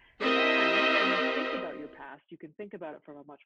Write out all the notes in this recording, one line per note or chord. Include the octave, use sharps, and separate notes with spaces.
C4 E4 G4 A#4 D#5 E5